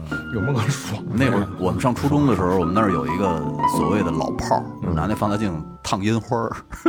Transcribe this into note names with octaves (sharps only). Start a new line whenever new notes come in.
D#2 F6
C#3 F#3 A3
C3
F3 G#3 C4
G#2 D#6
D#3 F#3 A#3 C#4
F#2
D3 F3 A3 D4
C3 D6
D#3 F#3 B3 D4 D#6
D#6
B2 D6
B5
G#3 B3
A5
D2
A#5
B5
C#3 E3 G#3 B3
C#6
C2 C6
A#2 F#3
D2
C#3 F#3 A3
D#2 B5
C#3 F3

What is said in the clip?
有么个爽？那会儿我们上初中的时候，我们那儿有一个所谓的老炮儿，拿那放大镜烫烟花儿，